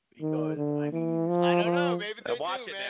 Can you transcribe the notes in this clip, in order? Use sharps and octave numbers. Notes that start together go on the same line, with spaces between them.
D#3
D3
E3
F3
F3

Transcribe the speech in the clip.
Because I mean, I don't know. Maybe Uh, they watch do, it man.